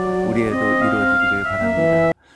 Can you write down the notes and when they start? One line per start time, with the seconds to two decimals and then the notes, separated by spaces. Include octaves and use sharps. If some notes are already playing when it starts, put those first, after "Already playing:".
Already playing: F#3 D5
0.51 C4 D#5
0.81 F5
1.45 E5
1.60 A#3
1.76 E3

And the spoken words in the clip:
우리에도 이루어지기를 바랍니다.